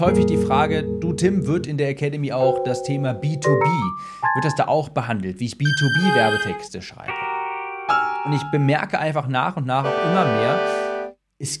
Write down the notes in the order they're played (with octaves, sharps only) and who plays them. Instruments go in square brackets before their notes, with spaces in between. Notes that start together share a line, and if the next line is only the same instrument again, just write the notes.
[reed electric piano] E2 A2 G3 A#3 G#4 A#4
[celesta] F#4 B4 C5 G5
G4 A4 B4 D5 C6 A#6
A#5 E6 C#7
D6
G#5 A5 C6 G#6 A6
[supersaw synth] G6
[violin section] G#4
[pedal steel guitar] F#4 G4 A#4
[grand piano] G#5 E6 F6
[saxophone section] A3 B3 G4 B4 D5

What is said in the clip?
häufig die Frage, du Tim, wird in der Academy auch das Thema B2B, wird das da auch behandelt, wie ich B2B-Werbetexte schreibe? Und ich bemerke einfach nach und nach auch immer mehr, es